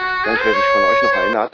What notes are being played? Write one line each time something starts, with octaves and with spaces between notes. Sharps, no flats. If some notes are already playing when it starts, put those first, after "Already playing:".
Already playing: F#4
G#4
C5
C#5
C#5
C5